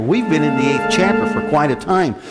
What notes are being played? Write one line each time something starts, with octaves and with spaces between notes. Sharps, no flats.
D3 G#3 A#3 F5 A5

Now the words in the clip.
We've been in the 8th chapter for quite a time.